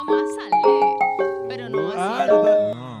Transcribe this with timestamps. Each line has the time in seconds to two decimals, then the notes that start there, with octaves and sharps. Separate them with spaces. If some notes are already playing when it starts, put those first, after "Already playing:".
Already playing: C#6
0.08 D#4 G#4 C#5
0.52 G#5
0.64 C#4 G#4 C5 A#5
0.82 G#5
1.01 G5
1.19 G4 C#5
1.74 G4 C#5
2.19 F5
2.28 D#4 G#4 C#5 D#5
2.47 D#5